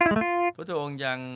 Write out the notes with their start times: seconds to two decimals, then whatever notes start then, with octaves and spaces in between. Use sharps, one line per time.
0.01 F4
0.06 E4
0.11 G#3
0.16 A3
0.21 F4